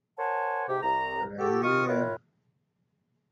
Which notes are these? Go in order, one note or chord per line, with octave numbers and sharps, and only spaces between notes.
A#4 C5 C#5 F#5 G#5 A5
G#2 C3 G4
C2 A#5
F#4 G4 A4
D#3 G#3 F4 C#6 D#6 F6
D#3 E4 F4 A#4 B4 C#5